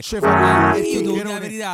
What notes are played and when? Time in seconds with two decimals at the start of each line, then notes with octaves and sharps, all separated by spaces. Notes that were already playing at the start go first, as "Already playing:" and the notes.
0.22 F#2 D#3 F#3 A3 C#4 G#4
0.40 F#4
0.57 E4
0.74 G#4
0.93 A4